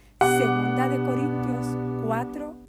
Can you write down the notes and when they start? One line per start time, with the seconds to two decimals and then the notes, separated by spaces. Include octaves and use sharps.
0.21 B2 B3 D4 G4 F#5 D6